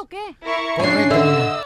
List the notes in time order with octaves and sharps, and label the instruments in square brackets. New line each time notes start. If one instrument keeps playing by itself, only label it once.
[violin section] E4 A#4 C#6
[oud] C#4 D4 [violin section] C7
[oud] D3 E5 [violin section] D#5 E6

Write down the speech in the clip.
o qué? Correcto, mi amor.